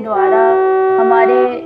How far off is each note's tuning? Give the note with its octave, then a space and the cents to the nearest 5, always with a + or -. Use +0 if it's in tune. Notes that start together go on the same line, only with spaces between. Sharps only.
F#4 +45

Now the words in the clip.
द्वारा हमारे